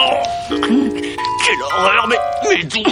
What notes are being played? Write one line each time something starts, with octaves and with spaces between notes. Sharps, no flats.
F5
D4 F4 G#4 A#4
A5 B5
C6 D#6 F6 B6 D7
C#5 D5 F5 F#5 D6